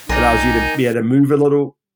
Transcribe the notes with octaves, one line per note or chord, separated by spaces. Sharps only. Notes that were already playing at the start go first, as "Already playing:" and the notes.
B1 D#4 A#4 D5 G5 G#5